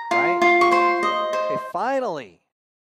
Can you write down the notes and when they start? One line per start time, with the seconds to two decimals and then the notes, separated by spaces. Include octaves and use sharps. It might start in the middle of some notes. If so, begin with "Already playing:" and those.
Already playing: A#5
0.11 F4
0.42 F4
0.61 C#6
0.71 C5 C6
1.03 D#5
1.33 C5